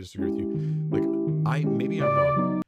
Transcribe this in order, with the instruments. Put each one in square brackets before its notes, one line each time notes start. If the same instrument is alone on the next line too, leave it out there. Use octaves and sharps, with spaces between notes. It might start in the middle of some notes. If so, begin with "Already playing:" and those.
[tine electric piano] G#3 C#4 E4 G4
D#3
G#3 C#4 E4 G4
D#3
G#3 C#4 E4 G4
[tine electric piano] C#3 [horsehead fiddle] D5
[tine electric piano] F#3 B3 D#4